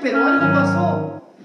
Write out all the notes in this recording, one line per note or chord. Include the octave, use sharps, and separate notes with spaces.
C#4
G#2 D#3 F#3 C#4